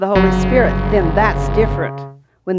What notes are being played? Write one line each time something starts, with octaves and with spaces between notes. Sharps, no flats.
G1 C#3 F#3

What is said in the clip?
the Holy Spirit, then that's different. When